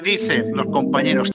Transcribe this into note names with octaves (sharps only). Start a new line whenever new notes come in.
A3
A2
A2
G3
D#3
C3
C4 C5
G3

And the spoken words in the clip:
dicen, los compañeros,